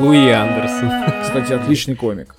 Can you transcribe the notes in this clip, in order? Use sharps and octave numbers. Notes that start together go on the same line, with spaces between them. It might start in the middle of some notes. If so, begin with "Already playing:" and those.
Already playing: C#4
D#5
B3
F#5
G#3 D#5
B3